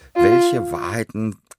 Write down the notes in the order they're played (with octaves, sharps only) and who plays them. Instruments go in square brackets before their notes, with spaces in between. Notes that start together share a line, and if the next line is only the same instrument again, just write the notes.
[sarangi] F4